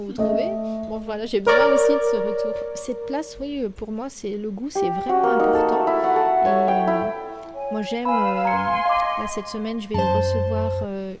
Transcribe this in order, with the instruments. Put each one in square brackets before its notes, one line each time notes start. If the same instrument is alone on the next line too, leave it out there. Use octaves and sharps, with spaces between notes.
[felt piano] A3 D#5
[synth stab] A#4 C#5 D5
[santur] G4
F#4
A#3
D#4
A4
A3
E4
F#5
A4
C#5
G5
E4
[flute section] C#5 G#5
[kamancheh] B4 E6 [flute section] F5 [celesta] G#5 B5
[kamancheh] G#5 C6 [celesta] A#5 C#7
[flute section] D#5 [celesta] F5 D6
[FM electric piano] F#2 [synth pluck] C5 A5